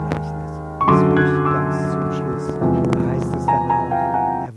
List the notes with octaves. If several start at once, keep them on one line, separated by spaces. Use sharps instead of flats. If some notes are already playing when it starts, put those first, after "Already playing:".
Already playing: D#2 D#3 G#3
C#6
F#2 D3 F#3 C6 D6
F#6 G#6
D6 E6
E2 C3 F3 G#3
G#5 A#5
G#5 A#5
F5 G5
F#5 G#5